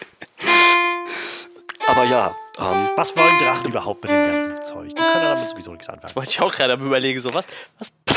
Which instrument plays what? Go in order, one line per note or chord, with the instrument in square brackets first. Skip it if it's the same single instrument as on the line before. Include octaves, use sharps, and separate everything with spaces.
[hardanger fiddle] F4
A4
G4
F4
D4
E4